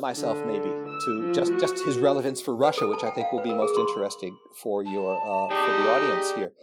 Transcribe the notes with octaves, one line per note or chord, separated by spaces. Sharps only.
D3
E6
F3
F#4
B4
A4
A5
G5
F5
B4
A#4
G#4
C6
A5
D#4 G4 G#4 D5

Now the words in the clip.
myself maybe to just, just his relevance for Russia, which I think will be most interesting for your, uh, for the audience here.